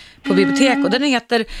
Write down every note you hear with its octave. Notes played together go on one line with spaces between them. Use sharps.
C#4